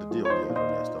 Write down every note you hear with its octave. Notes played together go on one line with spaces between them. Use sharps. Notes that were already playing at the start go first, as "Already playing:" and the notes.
Already playing: G#3
F3
C#5
D#4 C5
C5
A#2
C5 D#5
D#4